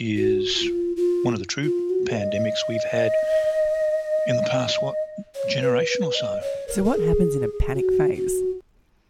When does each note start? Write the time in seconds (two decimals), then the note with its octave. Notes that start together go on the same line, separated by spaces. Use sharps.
0.17 F#4
0.57 F4
0.96 F4
1.63 F4
1.90 F#4
2.16 D#5
5.35 C#5
5.62 B4
5.88 B4
6.15 D#5
6.41 C#5
6.68 A#4
6.84 A#4
6.94 G#4
7.74 F#4
8.15 F#4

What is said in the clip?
is one of the true pandemics we've had in the past, what, generation or so. So, what happens in a panic phase?